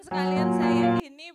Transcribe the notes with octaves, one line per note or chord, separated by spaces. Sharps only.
F#3 G#5
A#2
A#2
F5